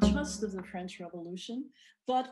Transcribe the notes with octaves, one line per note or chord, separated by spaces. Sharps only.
C#2 F#3 G#3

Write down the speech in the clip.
just of the French Revolution, but